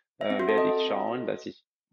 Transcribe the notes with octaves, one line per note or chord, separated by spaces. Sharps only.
E5
C4
F#4
A4
D#5